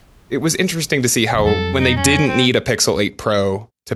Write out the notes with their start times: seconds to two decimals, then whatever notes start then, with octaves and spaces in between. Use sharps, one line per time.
1.34 F#1 D#2
1.46 F2 F#3 G3 A4
1.79 D#4
1.97 C#4
2.27 C4